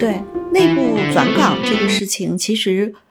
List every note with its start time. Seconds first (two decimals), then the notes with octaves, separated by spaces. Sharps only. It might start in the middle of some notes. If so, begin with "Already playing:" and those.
Already playing: G4
0.09 F4
0.35 F4
0.59 E3 E4
0.84 D4
0.97 D3
1.10 C4
1.18 B3
1.27 A3
1.35 F3 G3
1.63 B3
1.73 G3 A3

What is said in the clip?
对，内部转岗这个事情，其实